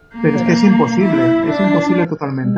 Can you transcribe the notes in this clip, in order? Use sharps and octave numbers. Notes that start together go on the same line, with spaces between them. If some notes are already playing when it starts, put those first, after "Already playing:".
A#3
E4
D4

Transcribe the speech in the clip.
Pero es que es imposible, es imposible totalmente.